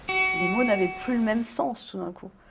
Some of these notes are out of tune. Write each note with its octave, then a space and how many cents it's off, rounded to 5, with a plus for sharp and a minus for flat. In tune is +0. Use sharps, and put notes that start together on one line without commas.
F#4 +30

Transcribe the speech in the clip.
les mots n'avaient plus le même sens tout d'un coup.